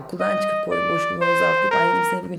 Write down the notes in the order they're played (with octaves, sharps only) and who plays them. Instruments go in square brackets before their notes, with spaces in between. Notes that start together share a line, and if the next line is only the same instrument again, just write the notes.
[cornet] D#5
D5
C5
A#4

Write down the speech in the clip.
okuldan çıkıp koy, boş bir boyunuzu atlayıp anneciğim seni bugün